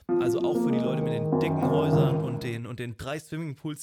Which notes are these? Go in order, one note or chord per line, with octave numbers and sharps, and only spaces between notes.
F3
F3
F3
A#3
G#3
D#3
D#3
D#3
F#2
D#3
F#2
D#3
C#2